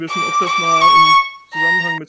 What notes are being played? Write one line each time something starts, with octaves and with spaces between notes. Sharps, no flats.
D6
D6
C#6
A#5